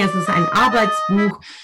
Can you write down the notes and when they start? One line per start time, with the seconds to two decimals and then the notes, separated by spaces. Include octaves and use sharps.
0.01 D5
0.27 D#5
0.58 A5
0.71 D#5
1.17 E4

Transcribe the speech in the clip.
Es ist ein Arbeitsbuch,